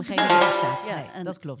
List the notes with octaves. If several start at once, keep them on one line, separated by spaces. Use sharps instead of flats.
G#3
F3
G3